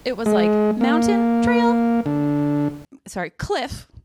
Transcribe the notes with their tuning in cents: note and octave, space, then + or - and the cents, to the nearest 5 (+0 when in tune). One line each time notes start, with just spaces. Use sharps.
G#3 +30
A#3 +0
D3 -10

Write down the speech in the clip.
It was like mountain trail, sorry, cliff